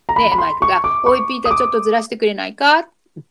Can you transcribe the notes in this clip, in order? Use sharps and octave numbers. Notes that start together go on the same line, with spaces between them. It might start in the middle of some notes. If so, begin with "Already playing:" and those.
A#5
B5
B5
C6
C#6
D6
C#6
D#6
D6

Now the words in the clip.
でマイクが「おいピーターちょっとずらしてくれないか?